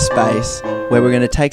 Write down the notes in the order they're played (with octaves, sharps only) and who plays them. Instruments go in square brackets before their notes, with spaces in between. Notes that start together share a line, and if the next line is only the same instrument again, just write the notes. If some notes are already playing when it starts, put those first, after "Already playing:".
Already playing: [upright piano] C5
[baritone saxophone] B2 [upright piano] D5
[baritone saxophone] A2 [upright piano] C5
[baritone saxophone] G2 [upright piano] C5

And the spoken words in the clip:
space where we're going to take